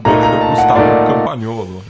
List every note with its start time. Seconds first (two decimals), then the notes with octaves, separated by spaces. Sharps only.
0.05 A#2 A3 D#4 A#5
0.23 A#5
0.41 A5
0.58 F#5
0.75 A#2 A3 D#4 D5